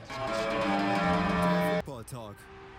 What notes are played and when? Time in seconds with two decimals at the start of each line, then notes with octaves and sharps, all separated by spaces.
0.10 C3
0.27 A2
0.38 A2
0.50 G2
0.61 G2
0.79 G2
0.95 F2
1.13 G2
1.29 F2